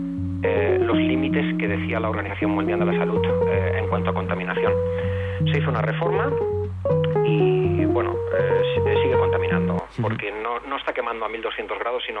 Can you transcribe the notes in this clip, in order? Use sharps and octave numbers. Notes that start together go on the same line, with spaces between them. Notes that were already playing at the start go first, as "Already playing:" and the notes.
Already playing: F3 C#4
F#2
A#4
F#2 G#4
F#4
F4
F3 D#4
F3
F#2
F#2
F3 D#4
F4
F3
G#4
F#2 A#4
B4
A#4
F#2
F3
F3
A#4
F#2 B4
F#2
D#3
D#3
G#4
F#2 A#4
A#4
G#4
F#2
C#5
D#3 B4
G#4
D#3
F#4
F#2 F4
D#4
F4
F#2
A#4
C#5
C#3 B4
A#4
B4
F#2 A#4
G#4
A#4
F#2 A#4
F3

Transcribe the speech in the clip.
eh, los límites que decía la Organización Mundial de la Salud eh, en cuanto a contaminación. Se hizo una reforma y bueno, eh, eh, sigue contaminando, porque no, no está quemando a 1200 grados, sino